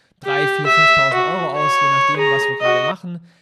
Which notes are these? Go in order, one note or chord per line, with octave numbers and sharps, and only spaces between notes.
G4
E5
F#4
C#5
G#4 A#5
F#4 D#5